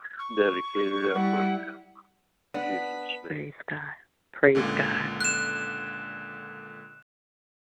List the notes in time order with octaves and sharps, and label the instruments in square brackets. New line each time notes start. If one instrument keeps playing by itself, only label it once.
[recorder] C#6
[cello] G3 E4 [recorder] F#5
[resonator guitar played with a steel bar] B3 [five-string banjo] D4 [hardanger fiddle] B4 B5
[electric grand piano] C#2 A#2 D3
[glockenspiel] F#6 E7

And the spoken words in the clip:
dedicated effort. In Jesus' name. Praise God. Praise God.